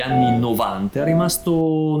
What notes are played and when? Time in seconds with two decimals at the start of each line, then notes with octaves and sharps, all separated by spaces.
0.09 F2 D3 F#3 A3 F#5
0.97 D2 C3 F3 A3 C4 E5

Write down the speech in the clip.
anni 90 è rimasto